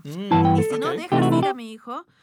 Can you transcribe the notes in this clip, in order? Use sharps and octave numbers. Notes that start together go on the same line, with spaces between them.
G2 E3 B3 E4 A5
G5
A4
C3 E3 A3 D#4 G4
F#4
E4
G4